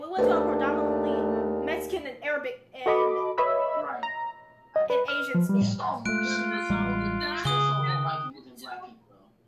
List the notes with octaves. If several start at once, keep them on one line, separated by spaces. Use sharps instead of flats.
D#2 A3 D4 B4 C5
F#4 A4 D#5 B5 D6
B4 C#5 D#5 E5 B5 E6
A#5
D#5
B4
F6
F3
G3
A2
G#3 A3 F4 F#6 D7
A1 G3 G#3
C#3 G#4 D#6 G7
D#3